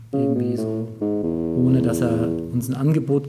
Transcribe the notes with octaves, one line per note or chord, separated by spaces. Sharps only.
C#3
B2
A2
G#2
E2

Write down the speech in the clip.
irgendwie so, ohne dass er uns ein Angebot